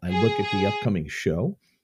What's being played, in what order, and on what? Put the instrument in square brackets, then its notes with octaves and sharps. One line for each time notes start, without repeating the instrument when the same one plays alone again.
[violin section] G#4
G#4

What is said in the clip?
I look at the upcoming show,